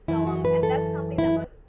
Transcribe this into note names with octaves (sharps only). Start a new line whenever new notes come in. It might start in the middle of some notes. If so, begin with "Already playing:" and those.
F#2 E3 E4
F#4
B4
A4
E4